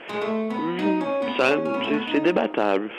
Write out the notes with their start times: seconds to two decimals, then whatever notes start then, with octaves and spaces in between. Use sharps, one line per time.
0.09 G#3
0.21 A3
0.50 B3
0.79 D#4
1.01 C#4
1.22 B3
1.43 C#4
1.65 C#4
1.74 B3
1.84 A3
1.94 B3
2.07 D#4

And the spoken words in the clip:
hum, c'est- débattable.